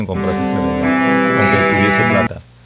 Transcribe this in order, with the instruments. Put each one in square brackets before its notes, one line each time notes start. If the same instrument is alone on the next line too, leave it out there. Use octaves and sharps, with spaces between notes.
[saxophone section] D3 [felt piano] G3
[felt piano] C4
C4
[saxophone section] E3 [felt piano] C4
[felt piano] G3
G3
G3
G3
A#2
[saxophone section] E3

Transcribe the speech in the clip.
en comprarse ese reloj, ¿Por aunque tuviese plata.